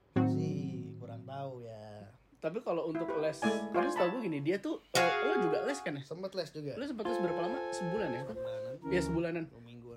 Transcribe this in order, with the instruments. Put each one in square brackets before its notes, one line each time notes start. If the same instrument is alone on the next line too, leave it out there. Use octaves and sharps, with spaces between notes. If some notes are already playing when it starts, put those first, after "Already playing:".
[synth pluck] A2 D#3 F#3 C4 F#4
[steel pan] E4
G4 B4
G#3 A3 E4 D5 G#5
F4 C5 D5 G#5
C#5 E5 A5 B5
[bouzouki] F#4 G#4 F5
[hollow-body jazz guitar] F4 [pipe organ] A4 G#5 [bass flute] C5
[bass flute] C5
[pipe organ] D2 E3 A#4 [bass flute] C#4